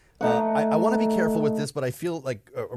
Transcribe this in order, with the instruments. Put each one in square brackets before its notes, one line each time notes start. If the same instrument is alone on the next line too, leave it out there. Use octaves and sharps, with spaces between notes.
[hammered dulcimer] A3 D#4 F#5